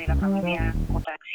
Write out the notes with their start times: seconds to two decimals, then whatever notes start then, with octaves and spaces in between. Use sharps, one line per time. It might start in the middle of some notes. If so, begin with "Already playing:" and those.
0.07 C#2
0.22 G3
0.43 F3
0.59 A1
0.74 D#1
0.89 F#1